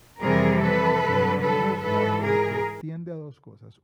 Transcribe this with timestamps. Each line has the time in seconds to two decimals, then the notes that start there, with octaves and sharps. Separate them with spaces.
0.22 F2 C3 E3 G3 G#4 A#4
0.62 A4 B4
1.02 G2 D3 F#3
1.42 A4 B4
1.82 G#2 E3 G3 A4 B4
2.22 G#4 A#4